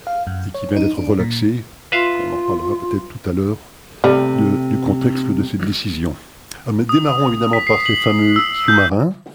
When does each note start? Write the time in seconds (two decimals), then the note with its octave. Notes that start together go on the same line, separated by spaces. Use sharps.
0.07 F5
0.27 F#2
0.54 C#5
0.76 D#4
0.97 D4
1.19 A#2
1.92 F4 B4 E5 F5
4.04 C3 G3 A3
6.89 D#6
7.53 B6
7.67 C7
7.86 F#7
8.36 E6
8.68 G6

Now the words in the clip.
et qui vient d'être relaxé. On en reparlera peut-être tout à l'heure du contexte de cette décision. mais démarrons évidemment par ces fameux sous-marins.